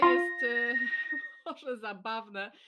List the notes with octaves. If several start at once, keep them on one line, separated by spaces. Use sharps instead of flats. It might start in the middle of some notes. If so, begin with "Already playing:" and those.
F4 A#6